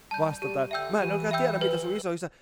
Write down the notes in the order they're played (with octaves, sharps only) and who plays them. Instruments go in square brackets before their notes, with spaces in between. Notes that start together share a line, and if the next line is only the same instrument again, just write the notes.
[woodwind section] G3 [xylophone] A5 G6
[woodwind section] G3 [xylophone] G4
[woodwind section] D3 [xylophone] E5 G5 E6 G6
[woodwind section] E3 [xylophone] G4
[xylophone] E5 G5 E6 G6
B4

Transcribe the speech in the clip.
vastata. Mä en oikein tiedä, mitä sun iso isä...